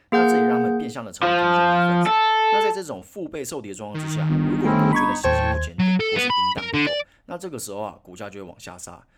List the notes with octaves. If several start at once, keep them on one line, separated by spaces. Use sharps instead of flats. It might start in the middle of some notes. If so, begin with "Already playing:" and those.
A#3 G#4 F#5 G6
F3
A4
D#3
G1
A3 C4 C#4 E4
D#4 B5 C#6 G#6
D#2 A2 C5 G5 A5 C#6 G#6
F#3
A4
B3
B5
A#4
D3
D5